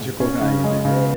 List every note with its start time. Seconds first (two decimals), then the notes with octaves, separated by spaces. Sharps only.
0.20 C#4
0.41 C#3
0.64 G#3
0.85 C#3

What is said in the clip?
De cocaína, né?